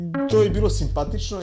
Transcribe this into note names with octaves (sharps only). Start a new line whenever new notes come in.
C#4
A2
G1
E1